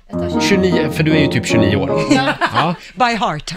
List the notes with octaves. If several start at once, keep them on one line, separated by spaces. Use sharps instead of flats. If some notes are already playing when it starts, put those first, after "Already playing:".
F2
D#3 A#3 D#4
F2
D#3 A#3 D#4
F1
F2 D#3 F#3 C#4
F1
F2 D#3 F#3 C#4
C#3
G#3 D#4 G#4 C#5
C#3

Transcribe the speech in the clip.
Jag tar 29. 29, för du är ju typ 29 år. Ja, By heart.